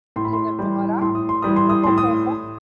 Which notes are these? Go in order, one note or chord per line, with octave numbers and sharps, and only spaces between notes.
A2 C6
B5
C6
E3 G3
A2 C6
D#6
C6
E3 G3 D#6
C6
D#6
A2 C6
D#6